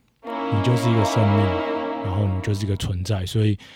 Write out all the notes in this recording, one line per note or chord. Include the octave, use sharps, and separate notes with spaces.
A#3 C#4 D#4 E4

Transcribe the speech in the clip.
你就是一个生命，然后你就是一个存在，所以